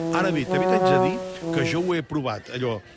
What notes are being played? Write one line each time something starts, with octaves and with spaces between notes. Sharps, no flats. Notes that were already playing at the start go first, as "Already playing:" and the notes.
Already playing: E3
F#3
F#3
E3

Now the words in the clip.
Ara bé, també t'haig de dir que jo ho he provat, allò,